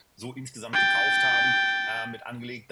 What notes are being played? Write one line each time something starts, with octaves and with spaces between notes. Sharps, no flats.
G5 A6